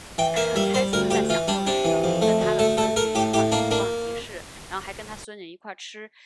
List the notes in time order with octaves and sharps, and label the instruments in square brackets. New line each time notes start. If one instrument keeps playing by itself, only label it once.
[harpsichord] E3 G5
A#3 E5
G3 E5
G3 C5
D2 A#4
D2 G4
E3 F4
G3 D4
C3 D4
E3
F2
A3
D2
A3 A4
A3 A4
A3 A#4
A2 G4
A2 G4
A#3 D4
A#3 D4